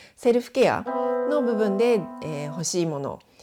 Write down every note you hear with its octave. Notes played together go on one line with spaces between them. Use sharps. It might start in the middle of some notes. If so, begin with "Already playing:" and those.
B3 C4 E5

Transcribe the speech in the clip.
セルフケアの部分で、えー、欲しいもの、